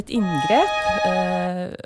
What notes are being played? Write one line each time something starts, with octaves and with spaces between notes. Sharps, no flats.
D#5 G#5